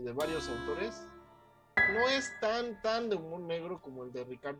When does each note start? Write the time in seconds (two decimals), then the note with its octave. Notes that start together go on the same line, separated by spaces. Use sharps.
0.20 C#2 E4 F4
1.77 G#6 B6